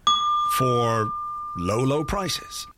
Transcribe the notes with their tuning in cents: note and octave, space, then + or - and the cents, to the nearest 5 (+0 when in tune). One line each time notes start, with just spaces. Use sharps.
D6 +35